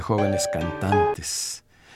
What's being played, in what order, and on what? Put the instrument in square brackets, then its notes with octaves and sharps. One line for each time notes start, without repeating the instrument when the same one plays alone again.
[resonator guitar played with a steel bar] C#5 D5 G5
D3 D#4 G4
[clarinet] G#4 [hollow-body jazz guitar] G#5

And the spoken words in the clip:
jóvenes cantantes